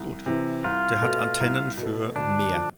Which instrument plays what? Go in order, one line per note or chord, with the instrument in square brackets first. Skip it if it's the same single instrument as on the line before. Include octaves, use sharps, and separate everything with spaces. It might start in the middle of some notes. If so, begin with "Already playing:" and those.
Already playing: [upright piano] C2
C3 E3
[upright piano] C2 [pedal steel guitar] F4
[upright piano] B2 A3
C2
B2
A3
[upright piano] D2 [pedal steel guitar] D4
[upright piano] D3 F3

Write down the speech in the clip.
gut. Der hat Antennen für mehr